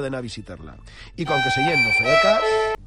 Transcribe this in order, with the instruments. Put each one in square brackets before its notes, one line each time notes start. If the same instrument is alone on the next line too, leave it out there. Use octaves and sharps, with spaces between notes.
[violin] G5
D7
E5
A4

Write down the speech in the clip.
d'anar a visitar-la. I com que la gent no feia cas,